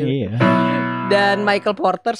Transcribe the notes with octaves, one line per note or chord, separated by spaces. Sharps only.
B2 F#3 E4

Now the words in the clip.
ini. Iya. Dan Michael Porter